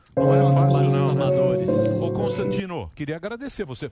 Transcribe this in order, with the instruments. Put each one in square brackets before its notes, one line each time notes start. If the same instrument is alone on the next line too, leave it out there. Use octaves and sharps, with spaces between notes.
[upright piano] C#3 C5
C#3
F#3
F#3
F#3 C#5
F#3
A2 C5
F#3
C3 B4
G3